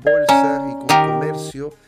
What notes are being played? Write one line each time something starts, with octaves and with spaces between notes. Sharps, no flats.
D5
C#4 G#5 A#5
D#3 G4 A#4